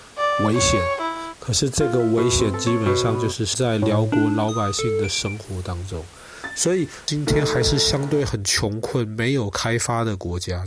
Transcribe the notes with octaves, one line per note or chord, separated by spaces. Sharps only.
D5
C#5
E4
F4
E5
B2
C4
A4
C#5
B2
B3
A2
D4
D#6
A4
D7
A6
B1 D#3 A3 A4